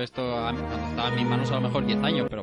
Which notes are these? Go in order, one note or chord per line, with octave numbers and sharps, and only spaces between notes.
D#2 D#3 A#3
B2 G#3 B3 A#4
C#2 C#3 G#3 B3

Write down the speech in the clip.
esto, cuando estaba en mis manos a lo mejor 10 años, pero